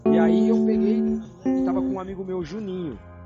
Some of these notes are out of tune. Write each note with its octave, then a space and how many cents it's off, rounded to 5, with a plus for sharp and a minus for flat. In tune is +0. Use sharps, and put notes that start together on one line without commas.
A3 +0 F#4 +10
C4 +10 F#4 +0